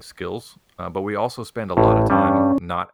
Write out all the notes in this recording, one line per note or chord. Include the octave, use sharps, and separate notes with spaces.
A1 A2
G2 G3 C#4 D4